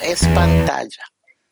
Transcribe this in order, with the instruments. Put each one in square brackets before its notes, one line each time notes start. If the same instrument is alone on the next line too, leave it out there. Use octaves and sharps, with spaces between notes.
[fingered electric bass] E2